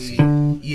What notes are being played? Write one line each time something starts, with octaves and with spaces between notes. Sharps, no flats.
D3